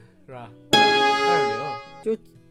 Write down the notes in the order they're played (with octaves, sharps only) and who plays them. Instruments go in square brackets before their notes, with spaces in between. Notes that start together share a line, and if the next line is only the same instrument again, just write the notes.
[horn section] C#4 G#4 [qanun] G#5